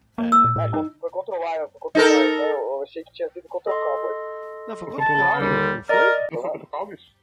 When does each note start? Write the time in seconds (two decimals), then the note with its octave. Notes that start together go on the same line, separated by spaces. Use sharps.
0.18 A#3
0.32 E6
0.44 A#2
0.56 A2
0.74 D#4
1.95 D#4 A4 A#4
3.67 A4 D#5 C6
5.00 A5
5.40 D#2 D3 G3
5.89 A#4 D5 D#5